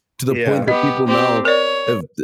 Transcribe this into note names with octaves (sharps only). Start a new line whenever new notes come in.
B3 G4 D#5
C4 G4
A#4 C#5 D5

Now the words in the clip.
to the yeah. point that people now have,